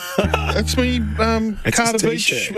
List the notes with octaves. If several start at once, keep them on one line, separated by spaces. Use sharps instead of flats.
D#2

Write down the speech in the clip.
It's me, um, It's his Carter Beach t-shirt.